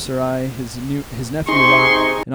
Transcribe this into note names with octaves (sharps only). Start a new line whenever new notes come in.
C3 D#4 G#4 C6 C#6